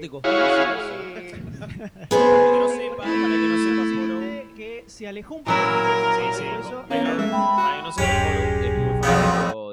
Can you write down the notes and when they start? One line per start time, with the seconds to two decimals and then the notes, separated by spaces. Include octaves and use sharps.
0.24 E4 F#4 G#4 C#5 F5
2.11 B3 G#4 C5
3.03 A3 E4
5.46 A#2 F#3 E4 A#4
6.90 A#3 B3 C#4
7.05 E3
7.18 G#3 A3 E5
7.32 G5 B5
7.58 F#4
7.98 D1 F#2 G#3 C#4 G4
8.76 B1
9.03 F2 A#2 C#3 F#3 B3 C4